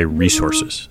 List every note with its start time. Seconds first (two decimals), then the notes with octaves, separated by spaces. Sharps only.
0.09 B3
0.14 A#3
0.20 B4
0.26 A4
0.31 D#4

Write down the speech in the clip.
resources.